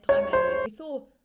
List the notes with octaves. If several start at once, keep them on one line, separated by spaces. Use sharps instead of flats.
C#5
C5